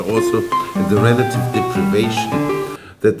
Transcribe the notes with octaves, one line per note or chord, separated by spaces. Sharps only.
F4
C6
G3
A#2
G4
B2
F#4
G3
A2
G#5
D3
G4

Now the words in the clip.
also in the relative deprivation that